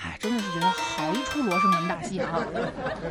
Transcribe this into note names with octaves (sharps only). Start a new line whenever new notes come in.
B4
C5
A#4
E4
D#4
C5
E6
D6
E4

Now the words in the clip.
哎，真的是觉得好一出罗生门大戏啊！